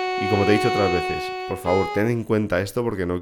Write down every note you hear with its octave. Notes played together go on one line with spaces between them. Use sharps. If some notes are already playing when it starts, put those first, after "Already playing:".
Already playing: F#4
G#4